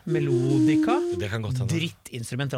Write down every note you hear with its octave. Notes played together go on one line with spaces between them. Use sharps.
F4
F4
D#4
F4